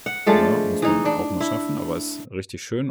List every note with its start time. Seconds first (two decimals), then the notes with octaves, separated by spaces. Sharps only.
0.06 F#5
0.26 F3 G#3 A3 D4
0.82 E3 D#4
1.05 D4
1.40 E4